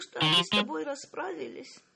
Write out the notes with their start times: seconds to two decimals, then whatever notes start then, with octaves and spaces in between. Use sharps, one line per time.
0.22 D#3
0.32 F3
0.53 G#3